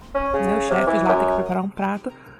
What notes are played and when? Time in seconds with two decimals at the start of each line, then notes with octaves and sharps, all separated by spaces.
0.15 C#4
0.34 C#3
0.71 C3
0.87 E3
1.09 F#2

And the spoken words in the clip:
né? Os chefes lá têm que preparar um prato.